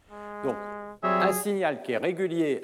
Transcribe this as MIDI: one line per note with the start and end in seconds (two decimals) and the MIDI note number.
0.11 0.93 56
1.03 1.35 54
1.03 1.29 55
1.03 1.29 60
1.03 1.41 68
1.03 1.29 73
1.03 1.28 76